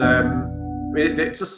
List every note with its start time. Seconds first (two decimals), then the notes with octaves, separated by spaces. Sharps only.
0.02 G#1 E2 A#2 B3 D4 F#5